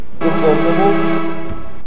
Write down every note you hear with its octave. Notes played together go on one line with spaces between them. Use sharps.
E3 G3 G#3 E4 C#5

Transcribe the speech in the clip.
духовному